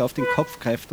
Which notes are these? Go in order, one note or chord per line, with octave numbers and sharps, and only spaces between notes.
B4